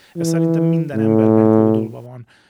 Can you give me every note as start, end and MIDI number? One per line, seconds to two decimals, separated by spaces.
0.17 0.83 52
0.94 1.86 45